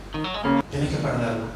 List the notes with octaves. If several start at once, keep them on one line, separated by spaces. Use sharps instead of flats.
D#3
F#3
G#3
C#3 A#3